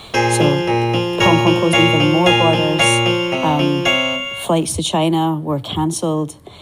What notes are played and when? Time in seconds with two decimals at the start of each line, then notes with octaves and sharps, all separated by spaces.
0.14 A#2 G#4 C5
0.41 F3
0.68 A#2
0.94 F3
1.20 A#2 A#4 C#5
1.47 F3
1.73 A#2 C#5 F5
2.00 F3
2.26 A#2 F5 G#5
2.53 F3
2.79 A#2 C#5 F5
3.06 F3
3.32 C3
3.59 F3
3.85 C3 C#5 F5